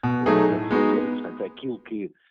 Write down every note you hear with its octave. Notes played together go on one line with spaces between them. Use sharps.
B2
F#3 A3 D#4 G#4
A2
G#3 B3 D#4 F#4
B3